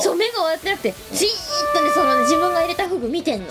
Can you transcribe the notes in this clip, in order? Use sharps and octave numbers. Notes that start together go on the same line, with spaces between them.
D5